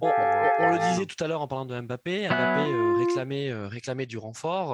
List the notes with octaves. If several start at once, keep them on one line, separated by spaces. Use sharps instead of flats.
G4 A4 F5 G#5
F#3 B3 E5 G#5 F#6
F4